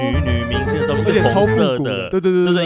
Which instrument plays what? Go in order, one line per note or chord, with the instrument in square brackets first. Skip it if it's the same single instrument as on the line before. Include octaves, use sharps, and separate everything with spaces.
[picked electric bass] E2 [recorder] D5
[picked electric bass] F2 [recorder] D5
[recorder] D5
[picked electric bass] F#2 [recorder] G#4
[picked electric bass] G2 [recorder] A4
[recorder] A#4
[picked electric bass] G#2 [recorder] A4
[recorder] A#4
[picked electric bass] A2 [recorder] G#4
[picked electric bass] A2 [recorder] A4